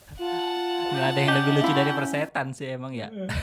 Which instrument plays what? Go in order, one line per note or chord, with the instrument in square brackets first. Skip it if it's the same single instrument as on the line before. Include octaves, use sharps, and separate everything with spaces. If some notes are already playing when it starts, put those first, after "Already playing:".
[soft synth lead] F4 [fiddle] F#5 A5
[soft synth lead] C#4 [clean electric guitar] G4
[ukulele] E4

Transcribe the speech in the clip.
Nggak ada yang lebih lucu dari persetan sih emang ya.